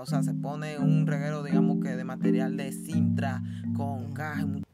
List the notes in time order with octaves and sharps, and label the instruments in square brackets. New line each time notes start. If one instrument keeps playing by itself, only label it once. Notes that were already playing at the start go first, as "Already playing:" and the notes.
[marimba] D#3 G3 C4
D#3 G3 C4
F3 A3 D4 G4
F3 A3 D4 G4
G#2 F3 A#3
G#2 F3 A#3
G2 E3 G#3 C#4